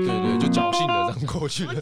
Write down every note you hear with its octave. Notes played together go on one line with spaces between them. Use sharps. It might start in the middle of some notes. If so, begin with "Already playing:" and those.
Already playing: F#3
F#4
A#2
F2
F4
F4
F4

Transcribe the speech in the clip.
对对，就侥幸的这样过去的。